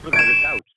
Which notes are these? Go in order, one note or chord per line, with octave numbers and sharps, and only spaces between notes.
G#6 D7 E7